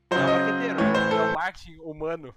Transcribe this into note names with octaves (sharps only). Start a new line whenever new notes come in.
C#3 F#3 C5
D#5
A2 E3 C#5
C5
A4